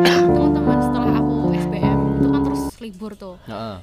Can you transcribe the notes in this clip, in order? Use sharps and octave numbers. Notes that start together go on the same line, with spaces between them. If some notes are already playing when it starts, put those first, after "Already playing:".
Already playing: F3 F4
F4
D2
D4
D3 B3
D2
F3
C#2
C#3